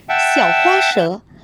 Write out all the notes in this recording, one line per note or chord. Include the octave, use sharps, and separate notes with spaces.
E5 F#5 G5 A5